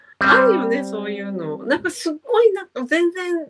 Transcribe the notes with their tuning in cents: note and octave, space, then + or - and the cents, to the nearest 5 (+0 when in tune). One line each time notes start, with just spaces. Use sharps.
G3 +0 C4 +0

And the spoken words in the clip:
あるよねそういうの。なんかすっごいなんか全然